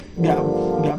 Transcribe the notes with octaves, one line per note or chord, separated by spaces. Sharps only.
G2 D3 F3 A#3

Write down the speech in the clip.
nggak nggak